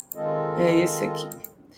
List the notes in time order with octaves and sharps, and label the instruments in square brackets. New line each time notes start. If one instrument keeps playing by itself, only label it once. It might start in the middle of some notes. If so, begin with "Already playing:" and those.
[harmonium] D#3 G#3 C4 F4 A4 D#5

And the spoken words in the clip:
É esse aqui.